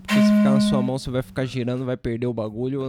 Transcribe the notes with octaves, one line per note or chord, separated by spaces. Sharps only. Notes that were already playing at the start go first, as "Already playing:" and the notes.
G#3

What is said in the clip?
Porque se ficar na sua mão, você vai ficar girando, vai perder o bagulho ou